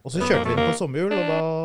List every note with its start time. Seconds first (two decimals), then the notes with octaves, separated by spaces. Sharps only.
0.21 B3
0.33 A#3
0.45 A3
0.57 A#3
1.11 D4